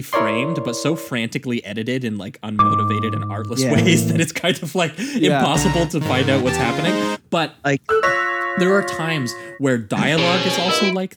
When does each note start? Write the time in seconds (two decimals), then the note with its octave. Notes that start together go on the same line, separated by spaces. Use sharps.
0.13 E4 A#4 C#5 D5 C6
2.59 G#2 D6
3.76 A2 E3 A#3
5.54 B1 D3 A#5
6.01 G#2 D#3
6.45 E2 G4 A5
6.63 C#3 F4
6.85 G#3 D#4 C5
7.89 A4 E6 F#6
8.03 F4 C#5 E6 A#6 B6
10.18 B2 C4 C#4 G#4
10.69 G2 A#2 E4 D#5 E6
10.80 F#4 D7